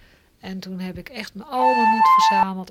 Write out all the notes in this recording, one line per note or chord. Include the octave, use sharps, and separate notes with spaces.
A5
C6
A5